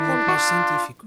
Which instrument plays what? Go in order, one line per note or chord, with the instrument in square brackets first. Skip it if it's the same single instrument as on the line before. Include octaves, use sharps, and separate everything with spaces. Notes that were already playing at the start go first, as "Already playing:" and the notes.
Already playing: [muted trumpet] D4 [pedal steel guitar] E4
[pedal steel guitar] F#4
F4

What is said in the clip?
E com, muito mais científico.